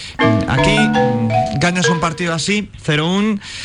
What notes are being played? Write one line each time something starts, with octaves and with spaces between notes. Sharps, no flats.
C4 D#4 A#4 E5 D6
D3 D4 E5 A#5
A3
B4 G5 A#5
E5 F#5
A#4 B5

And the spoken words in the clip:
mm, aquí mm, gañas un partido así, 0-1,